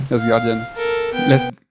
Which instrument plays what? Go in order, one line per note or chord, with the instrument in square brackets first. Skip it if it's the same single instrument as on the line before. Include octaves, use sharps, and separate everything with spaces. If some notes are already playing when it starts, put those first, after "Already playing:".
[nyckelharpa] F5
A4 A#4
B3 G5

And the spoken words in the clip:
Last Guardian. Last